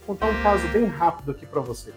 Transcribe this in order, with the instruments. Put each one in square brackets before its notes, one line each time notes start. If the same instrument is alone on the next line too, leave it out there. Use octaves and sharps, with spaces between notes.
[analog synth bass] C#2 [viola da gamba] A#3 [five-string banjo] C4 [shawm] G4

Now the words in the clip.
Vou contar um caso bem rápido aqui para você.